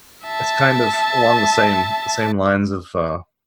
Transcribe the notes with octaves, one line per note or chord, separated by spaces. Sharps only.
E5 A5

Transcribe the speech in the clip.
that's kind of along the same the same lines of uh,